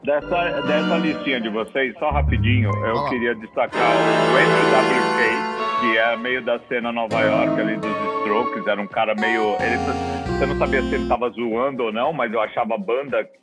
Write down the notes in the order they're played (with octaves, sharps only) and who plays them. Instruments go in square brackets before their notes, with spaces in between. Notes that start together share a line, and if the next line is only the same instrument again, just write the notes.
[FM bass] G1 [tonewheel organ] D4 B4 F6
[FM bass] F#3 [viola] A#3 D#4 [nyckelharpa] D5
[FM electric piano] D2
G#2
C6
B5
[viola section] E3 G3 A4 [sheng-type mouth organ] D#4 [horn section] F4 F#4 B4
[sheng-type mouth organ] A3
[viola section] A3 C#5
[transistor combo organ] D#3 [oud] E3 A3 C4 [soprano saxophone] D#4
[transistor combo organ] C#4 C#5 [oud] D#4 [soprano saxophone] A4
[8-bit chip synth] F#4 [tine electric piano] F#5 A#5
[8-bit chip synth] F2 C#3 A#3 [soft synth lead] G5
[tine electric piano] B1 F4 [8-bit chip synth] G4
[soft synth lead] A3 [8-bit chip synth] C4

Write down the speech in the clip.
Dessa, dessa listinha de vocês, só rapidinho, eu queria destacar o Andrew WK, que é meio da cena Nova York ali dos Strokes, era um cara meio. Ele, você não sabia se ele estava zoando ou não, mas eu achava a banda